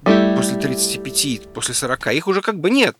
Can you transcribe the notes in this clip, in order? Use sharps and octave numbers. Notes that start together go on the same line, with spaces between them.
G3 A3 E4 G4